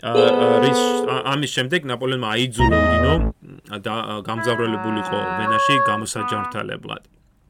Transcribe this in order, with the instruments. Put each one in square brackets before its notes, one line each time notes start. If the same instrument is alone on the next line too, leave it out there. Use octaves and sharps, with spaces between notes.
[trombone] B3 [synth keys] G#4 A4 C5
[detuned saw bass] C2 [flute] A#5
[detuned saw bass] E2 [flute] D#5
[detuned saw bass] A1
[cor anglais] E4
F#3
C#5
B3